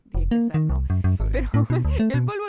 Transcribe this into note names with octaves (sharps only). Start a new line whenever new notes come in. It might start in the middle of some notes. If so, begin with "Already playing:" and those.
F1
A#3
D#3
C2
F#2
F#2
G#1
A2
B2
D2
A3
B2